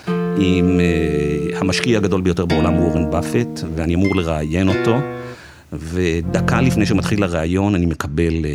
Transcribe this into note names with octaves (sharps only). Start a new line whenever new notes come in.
F3 A4
D#3 A#3 F#5 A#5
C6
B2 F4 F#4
F1 F3